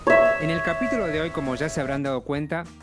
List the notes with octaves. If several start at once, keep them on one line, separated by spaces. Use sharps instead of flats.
C#5 E5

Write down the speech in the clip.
En el capítulo de hoy, como ya se habrán dado cuenta,